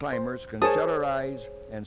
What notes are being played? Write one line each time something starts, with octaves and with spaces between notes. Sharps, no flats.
C5
G#4 A#4 C5 C#5 A5 D#6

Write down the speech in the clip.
timers can shut our eyes and